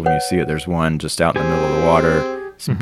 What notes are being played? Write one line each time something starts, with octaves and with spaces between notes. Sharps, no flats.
B4 C#5 F#5
C4 G4 G#4 G#5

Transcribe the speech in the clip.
when you see it. There's one just out in the middle of the water. It's mm-hmm.